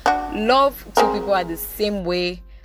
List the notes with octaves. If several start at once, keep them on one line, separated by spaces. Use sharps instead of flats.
D4 F#4
G#3 C4 A#4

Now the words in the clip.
Love two people are the same way